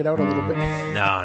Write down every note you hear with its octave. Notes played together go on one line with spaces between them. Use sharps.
G2
D#3